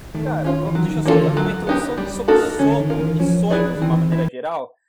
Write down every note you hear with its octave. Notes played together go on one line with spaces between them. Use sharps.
D#3 A3
C#4 F4
E3
D#3 F#3
D#3
E3 A#3 D4 F4 A4
D3
F#3
B3 D#4 G4
G3
A#3 D#4 F#4 A4
D3 C#4
D#3
F4 A#4
E3
F3 C#4
E4 G#4 B4 D5
D#3
E3 C4
E4